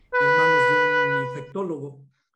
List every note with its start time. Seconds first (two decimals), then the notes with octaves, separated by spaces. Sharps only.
0.14 B4